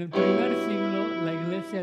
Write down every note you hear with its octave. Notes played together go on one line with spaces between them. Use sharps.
G2 B2 E4 C#5